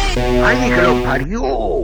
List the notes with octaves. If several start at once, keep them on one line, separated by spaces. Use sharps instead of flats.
B2